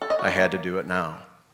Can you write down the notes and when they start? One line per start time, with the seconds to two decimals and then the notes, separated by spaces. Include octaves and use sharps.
0.02 A4
0.10 D#5
0.19 F#4
0.28 D4
0.36 A#3